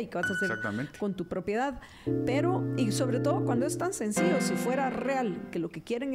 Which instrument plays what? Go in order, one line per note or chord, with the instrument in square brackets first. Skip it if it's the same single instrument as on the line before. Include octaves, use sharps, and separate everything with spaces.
[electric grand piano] F#6
[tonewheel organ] B2 C#4 D#4 F4 A4
[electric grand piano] F3 G3 B3 C5 F5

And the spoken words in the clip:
y qué vas a hacer con tu propiedad. Pero, y sobre todo cuando es tan sencillo, si fuera real, que lo que quieren